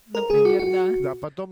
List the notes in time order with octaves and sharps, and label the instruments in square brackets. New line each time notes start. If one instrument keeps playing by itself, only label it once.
[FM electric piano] A#4
G#4
F#4
F#4